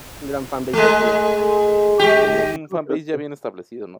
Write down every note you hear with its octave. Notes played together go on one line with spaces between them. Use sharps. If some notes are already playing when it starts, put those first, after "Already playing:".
G#3 A3
G#3 G4